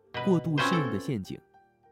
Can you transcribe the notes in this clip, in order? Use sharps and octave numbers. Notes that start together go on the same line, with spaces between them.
B2 B4
C4 C#4 F4 B4 C5
A4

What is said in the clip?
过度适应的陷阱，